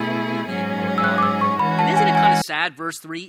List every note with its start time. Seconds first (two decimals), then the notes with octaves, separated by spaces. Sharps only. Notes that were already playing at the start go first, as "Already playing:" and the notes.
Already playing: B2 A3 E4 G#4
0.49 G#2 F#3 C#4 G#4
0.98 E6
1.04 F#6
1.18 D6
1.23 E6
1.41 C#6
1.59 E3 G#3 C#4 F#4 B5
1.79 A5
1.97 G#5
2.15 G#5
2.25 G#5